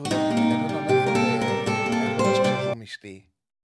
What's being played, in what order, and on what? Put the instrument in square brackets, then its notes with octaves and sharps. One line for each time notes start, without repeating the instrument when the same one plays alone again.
[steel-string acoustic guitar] F#4
C3 D#4
A#3
D#4
C3
G3
C3 G4
A#3 A#4
A4
C3
A#4
G3
C3 A4
A#3
A4
C3
C5
G3
C3 D5